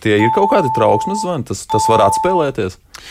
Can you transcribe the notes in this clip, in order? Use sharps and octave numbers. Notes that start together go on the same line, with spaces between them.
A5
A5